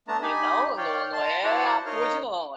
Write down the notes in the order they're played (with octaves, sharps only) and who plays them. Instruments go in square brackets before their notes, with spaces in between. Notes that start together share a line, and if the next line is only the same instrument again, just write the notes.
[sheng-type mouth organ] A3 B3 D4 A5 A#5
D#4 G4 G#5 B5
C#5 D5 F5 G5
A5 C6
E4 F#4 C5 D5 F#5 A5
D#4 A#4 C#5 D#5 F5 F6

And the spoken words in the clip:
E não, não, não é a PUD, não.